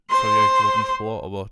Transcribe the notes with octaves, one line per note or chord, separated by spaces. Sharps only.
C5 C6